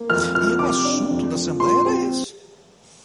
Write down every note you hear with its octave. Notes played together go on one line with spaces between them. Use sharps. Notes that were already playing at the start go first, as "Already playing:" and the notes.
Already playing: A#3
F2 F6
F3 F6
C3 D6
D4
F2
F3
A#2 C6
C4